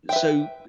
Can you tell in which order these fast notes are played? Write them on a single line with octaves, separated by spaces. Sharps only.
G5 E5 B4